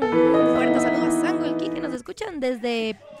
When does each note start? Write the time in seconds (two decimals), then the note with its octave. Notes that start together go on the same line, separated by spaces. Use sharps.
0.02 A4
0.12 E3 B4
0.34 D#5
0.40 B3
0.55 E5
0.70 D#4
0.77 E5
0.98 E3